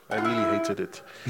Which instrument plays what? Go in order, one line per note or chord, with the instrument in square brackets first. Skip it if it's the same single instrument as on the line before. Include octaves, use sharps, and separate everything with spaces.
[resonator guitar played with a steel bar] F#5
F4
E4